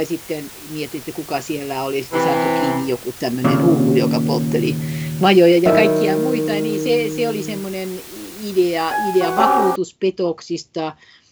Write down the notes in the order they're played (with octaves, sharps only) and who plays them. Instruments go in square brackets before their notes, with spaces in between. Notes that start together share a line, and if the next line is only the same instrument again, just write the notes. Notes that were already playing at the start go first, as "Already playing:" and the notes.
[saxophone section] C3 E3
[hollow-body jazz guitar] D#2 A#2 C#3
[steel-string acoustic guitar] D#3 [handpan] F#3 E4 [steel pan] E5
[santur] G#5
F#4 B4
G3 C4 C#4 F#4
G4 A#5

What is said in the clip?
Ja sitten mietin, että kuka siellä oli. Sitten saatu kiinni joku tämmöinen hullu, joka poltteli vajoja ja kaikkia muita, niin se, se oli semmoinen idea, idea vakuutuspetoksista,